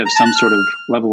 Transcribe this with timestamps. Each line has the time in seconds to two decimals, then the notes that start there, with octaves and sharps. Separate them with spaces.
0.06 A#5
0.16 A5
0.26 F#6
0.35 F6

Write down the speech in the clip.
have some sort of level